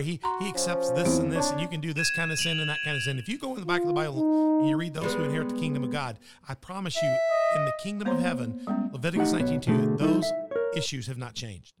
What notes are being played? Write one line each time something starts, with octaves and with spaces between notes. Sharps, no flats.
F#4 A#5 C6
F3 C#4
E2 C4
D4 C#5 A5
G#6 D#7 E7
D7 F7 F#7
F4
D#4
G3 G#3 B3
E5
D#5
A#3 B3 C5 C#5 A#5 C6
G3 G#3 B3 C#4
A3 D#4 G4 D#5 F#5
B1 B3 C#5
B2 D3 A3 G#4
G3 D#4 E4 A4
E5
A#4 C#5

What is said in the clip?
He he accepts this and this, and you can do this kind of sin and that kind of sin." If you go in the back of the Bible and you read those who inherit the kingdom of God, I promise you, in the kingdom of heaven, Leviticus nineteen two, those issues have not changed.